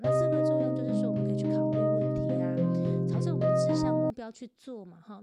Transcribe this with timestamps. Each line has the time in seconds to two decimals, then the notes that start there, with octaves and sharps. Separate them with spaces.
0.04 C3 D#5
0.32 D#4
0.60 C4
0.89 G#3
1.16 C3
1.44 D#4
1.73 C3 D#5
2.01 C3
2.29 C4
2.57 F3 C5
2.85 C3
3.13 C3
3.41 C3 D#5
3.69 D#4